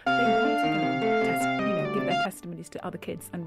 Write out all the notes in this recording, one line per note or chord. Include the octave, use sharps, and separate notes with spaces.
C3 F5
A3
D4
D#3
C3
A3
C3
C3
G3 D#5
D2
D5
C3
F5